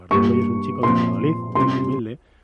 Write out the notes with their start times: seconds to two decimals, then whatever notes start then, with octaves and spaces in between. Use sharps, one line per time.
0.11 G2 G3 A#3 C#6
0.83 A#2 F3 C4 C6
1.55 C3 G3 C#4 C6